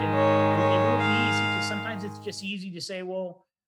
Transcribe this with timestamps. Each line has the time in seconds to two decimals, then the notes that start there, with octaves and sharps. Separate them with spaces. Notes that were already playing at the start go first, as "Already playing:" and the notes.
Already playing: G#2 D#3 G#3
0.14 C#5
0.58 C#5
1.01 F5